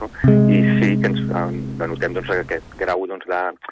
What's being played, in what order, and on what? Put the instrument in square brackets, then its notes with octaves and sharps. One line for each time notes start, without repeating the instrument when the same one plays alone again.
[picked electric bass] C3 G#3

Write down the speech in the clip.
No? I sí que ens eh, denotem doncs, aquest grau doncs, de,